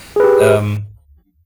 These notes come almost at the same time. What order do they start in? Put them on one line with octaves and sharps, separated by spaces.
G#4 B4 G4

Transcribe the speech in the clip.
Ähm,